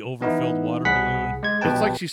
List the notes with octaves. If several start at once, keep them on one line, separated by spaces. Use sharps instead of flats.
E3 B3 D#4 E4
C2 G#4 F#5 B5 B6
G#3 G#6
A#1 B2 G4 B4 G5 A5